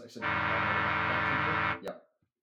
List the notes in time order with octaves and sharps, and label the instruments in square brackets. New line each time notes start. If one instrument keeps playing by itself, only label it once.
[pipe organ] F2 A2 D3 G3 D#4